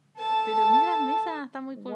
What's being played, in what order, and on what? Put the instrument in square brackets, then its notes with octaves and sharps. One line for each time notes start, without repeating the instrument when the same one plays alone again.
[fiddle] A4 A5